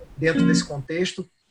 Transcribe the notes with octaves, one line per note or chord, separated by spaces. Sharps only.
F3 A#3 C#4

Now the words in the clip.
dentro desse contexto